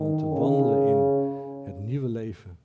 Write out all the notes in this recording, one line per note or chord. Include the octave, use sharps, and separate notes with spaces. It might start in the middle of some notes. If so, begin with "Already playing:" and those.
Already playing: D#3
C#3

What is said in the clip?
om te wandelen in het nieuwe leven